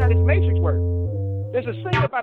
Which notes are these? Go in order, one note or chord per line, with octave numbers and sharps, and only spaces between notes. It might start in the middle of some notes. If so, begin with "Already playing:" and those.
Already playing: F2
G#2
G2
G#2
A#2
A2
C3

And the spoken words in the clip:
how this matrix works. There's a singer by